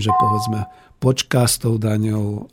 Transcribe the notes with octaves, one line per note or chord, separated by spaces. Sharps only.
F#5 C6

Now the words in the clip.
že povedzme počká s tou daňou,